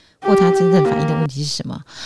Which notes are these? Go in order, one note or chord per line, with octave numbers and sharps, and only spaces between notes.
G4
G4
A#3